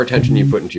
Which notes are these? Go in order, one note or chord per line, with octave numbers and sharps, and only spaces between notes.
C#3
B2
C#3